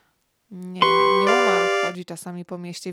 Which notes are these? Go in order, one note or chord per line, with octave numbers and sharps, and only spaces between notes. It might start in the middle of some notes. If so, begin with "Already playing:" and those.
G4 B4 C6 C#6
D5 F5